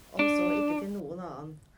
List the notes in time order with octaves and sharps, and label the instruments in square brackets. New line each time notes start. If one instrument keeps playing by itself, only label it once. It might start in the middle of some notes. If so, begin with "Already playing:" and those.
[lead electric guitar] D4